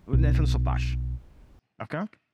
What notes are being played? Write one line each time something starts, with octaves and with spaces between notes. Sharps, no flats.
B1